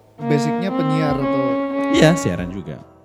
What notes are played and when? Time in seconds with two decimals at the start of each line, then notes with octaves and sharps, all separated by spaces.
0.21 A#3
0.72 C4
1.22 C#4
1.74 C#4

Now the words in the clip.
basicnya penyiar atau Iya, siaran juga.